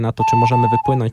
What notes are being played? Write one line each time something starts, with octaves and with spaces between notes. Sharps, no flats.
A5
A5
G#5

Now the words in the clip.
na to, czy możemy wypłynąć,